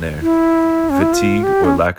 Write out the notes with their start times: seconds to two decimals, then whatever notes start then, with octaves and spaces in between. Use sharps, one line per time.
0.22 E4
0.90 C#4
1.01 E4
1.13 F4
1.43 G4
1.65 C#4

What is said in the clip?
there, fatigue or lack